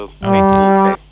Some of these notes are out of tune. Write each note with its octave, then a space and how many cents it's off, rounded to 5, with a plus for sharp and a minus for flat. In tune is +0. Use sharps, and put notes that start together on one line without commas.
G3 -15